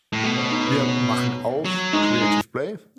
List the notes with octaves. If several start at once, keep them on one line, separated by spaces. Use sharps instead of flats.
A2
B2 A3
C#4
D#4
B3
C#4
F#3
G#3 D#4
D#4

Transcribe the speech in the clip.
Wir machen auch Creative Play